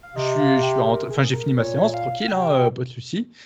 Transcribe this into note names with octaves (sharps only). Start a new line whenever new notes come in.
F5
C3 D#5
F5
G5
G#4
A#4
G#4
A#4
A#2 C#5
F5
F5
C3 G5